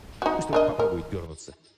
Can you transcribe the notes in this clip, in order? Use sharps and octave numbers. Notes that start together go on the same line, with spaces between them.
D#4 F#4
D4 A#4 D#5
A#4